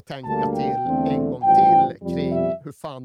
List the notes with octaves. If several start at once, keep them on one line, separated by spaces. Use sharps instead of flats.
D2 D3 G3 A#3 A5
G5
E2 D3 A3 C4
A1 G2 F3 G5
F2 C3 G3
E5